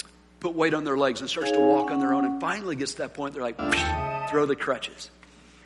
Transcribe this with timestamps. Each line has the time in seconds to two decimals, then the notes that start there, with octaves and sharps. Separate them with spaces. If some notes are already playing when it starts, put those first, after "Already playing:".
1.41 D#4 G#4 C#5 F5 G#5
1.80 C#4 F#5
3.59 C#2 D4 A4 E5 F5
3.77 D#2 G5 G6 C#7
3.94 C#3 D#5 E5 A5
4.28 D#5